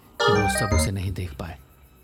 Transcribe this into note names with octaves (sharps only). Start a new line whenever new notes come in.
G#4 A#4 D5
C2 G5
D#5
D#2 C7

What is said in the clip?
कि वो सब उसे नहीं देख पाए।